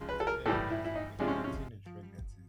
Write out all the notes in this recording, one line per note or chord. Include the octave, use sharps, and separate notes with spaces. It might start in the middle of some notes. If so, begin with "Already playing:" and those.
Already playing: C#3 F3 G#3
B4
A4
A#4
A2 E3 G3 A4
E4
E4
D#4
C3 F3 G#3 D4
C#4
C4
C#4